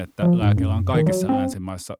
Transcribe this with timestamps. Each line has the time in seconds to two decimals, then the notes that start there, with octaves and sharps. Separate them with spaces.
0.22 F3
0.42 G#2
0.57 F#2
0.94 D#3
1.06 F#3
1.29 C4